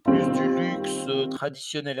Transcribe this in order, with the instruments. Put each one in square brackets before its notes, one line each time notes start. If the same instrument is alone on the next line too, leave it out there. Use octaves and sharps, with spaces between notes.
[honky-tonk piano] D#3 G3 C4 F4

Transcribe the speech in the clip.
plus du luxe, heu, traditionnel